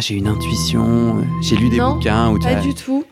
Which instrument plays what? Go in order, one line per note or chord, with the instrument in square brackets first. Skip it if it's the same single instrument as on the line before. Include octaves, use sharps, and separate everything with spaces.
[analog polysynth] D#2 B2 E3 C6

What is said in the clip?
j'ai une intuition, euh, j'ai lu des bouquins. Ou Pas t'as- du tout.